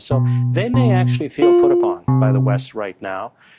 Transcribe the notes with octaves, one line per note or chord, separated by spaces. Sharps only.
B2
B2
F4
C3